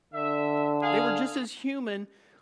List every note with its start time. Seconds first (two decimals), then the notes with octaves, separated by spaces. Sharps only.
0.14 D3 E5
0.82 G#4 F5